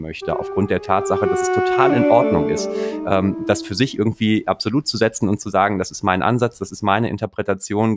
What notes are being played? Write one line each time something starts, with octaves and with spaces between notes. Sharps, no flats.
G4
F#4
G4
G#4
G4
F#4
D4
A3
G3
A3
D#4
E4